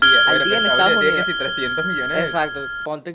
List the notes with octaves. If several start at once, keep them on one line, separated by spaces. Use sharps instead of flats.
F6 G#6 G7